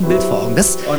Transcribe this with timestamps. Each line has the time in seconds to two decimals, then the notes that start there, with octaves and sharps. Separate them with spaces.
0.03 F#3 C4 E4 G4 B4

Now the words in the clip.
ein Bild vor Augen. Das,